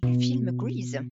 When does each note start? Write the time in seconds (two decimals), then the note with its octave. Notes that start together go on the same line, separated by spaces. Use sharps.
0.03 B2